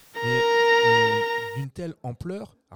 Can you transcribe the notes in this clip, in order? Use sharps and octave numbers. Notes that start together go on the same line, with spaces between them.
A#4 A#5